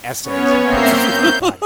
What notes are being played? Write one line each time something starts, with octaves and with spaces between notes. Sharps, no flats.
B3 C#4 C#5
A#3 C4 E5 A#5 G6 C7
G6